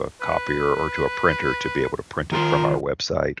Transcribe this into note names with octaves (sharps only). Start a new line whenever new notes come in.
B4
D#3 F4 A#4 C6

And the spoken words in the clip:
a copier or to a printer to be able to print it from our website